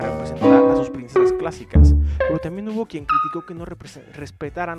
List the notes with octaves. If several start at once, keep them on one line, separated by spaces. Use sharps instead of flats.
D#2
C4 C#4 D#4 B4 C5
F#4
D2
C5
D#6